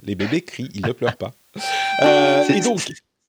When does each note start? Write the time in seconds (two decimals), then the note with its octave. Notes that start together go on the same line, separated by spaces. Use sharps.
1.62 G5
2.04 D4 F#4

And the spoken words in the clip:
Les bébés crient, ils ne pleurent pas. Et donc,